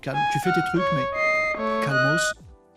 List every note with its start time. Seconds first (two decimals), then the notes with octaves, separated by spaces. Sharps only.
0.14 G#5
0.45 F#5 F6
0.77 C#5
1.14 D#5 C7
1.57 A3 C#5
1.92 D#5 F#6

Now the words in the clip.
calmes, tu fais tes trucs, mais calmos.